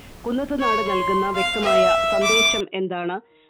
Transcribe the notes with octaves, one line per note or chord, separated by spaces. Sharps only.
C#5
C6
F5
E5
D6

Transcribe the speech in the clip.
കുന്നത്തുനാട് നൽകുന്ന വ്യക്തമായ സന്ദേശം എന്താണ്?